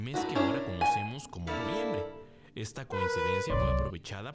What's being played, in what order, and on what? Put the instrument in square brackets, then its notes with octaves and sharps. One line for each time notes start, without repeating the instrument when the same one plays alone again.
[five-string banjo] A3 D#4 E4 F#4
C#4 D4 E4 A#4 C#5
G#5
[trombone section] D#2 A#3 D4 [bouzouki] G3 A4 F5 [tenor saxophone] E4
[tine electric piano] A#4 [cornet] B4
[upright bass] C2 F#3 [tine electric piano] C#5 C6 [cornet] D5